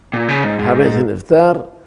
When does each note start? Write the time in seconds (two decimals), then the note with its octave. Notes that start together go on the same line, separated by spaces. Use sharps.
0.14 A#2
0.28 C#3
0.44 G#2
0.59 G#2